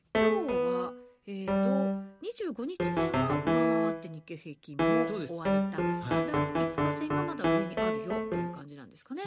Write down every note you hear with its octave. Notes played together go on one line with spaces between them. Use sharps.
A3
B3
G3
F3
E3
C3
D3
E3
E3
G3
F3
E3
D3
E3
D3
D3
E3
A3
A3
F3